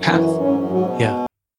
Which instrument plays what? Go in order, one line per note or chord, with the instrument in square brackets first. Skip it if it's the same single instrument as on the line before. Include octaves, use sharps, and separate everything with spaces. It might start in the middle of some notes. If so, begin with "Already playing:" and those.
Already playing: [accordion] F#2
[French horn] E3
[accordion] G#2 [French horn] C#4
[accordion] F#2
[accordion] G#2 [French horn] F#3
[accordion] B2